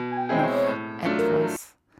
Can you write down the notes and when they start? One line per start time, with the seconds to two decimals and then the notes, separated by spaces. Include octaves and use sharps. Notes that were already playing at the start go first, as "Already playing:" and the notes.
Already playing: B2
0.11 G#5
0.17 G5
0.29 G#3 C4 E4 G#4
0.42 C#5
0.67 A2
1.05 F#3 A3 D4 F4
1.19 A#4